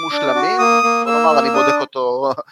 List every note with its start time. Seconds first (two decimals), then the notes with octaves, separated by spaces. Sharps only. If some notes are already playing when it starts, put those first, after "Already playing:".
Already playing: D6
0.12 D4
0.35 F#4
0.59 A#3 D#6
0.83 A#3
1.06 A#3 E6
1.29 A#3
1.47 E6
1.54 D4 D#6